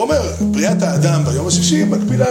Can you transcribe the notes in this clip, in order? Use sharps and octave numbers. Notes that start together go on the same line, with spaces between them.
E2
G#3
F3
D3
F2
F3
G#3
B2